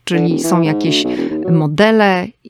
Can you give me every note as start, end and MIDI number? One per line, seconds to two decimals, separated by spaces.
0.13 0.27 50
0.28 0.40 28
0.44 0.64 52
0.65 0.84 44
0.85 1.00 38
1.04 1.15 35
1.17 1.27 28
1.29 1.43 39
1.44 1.59 54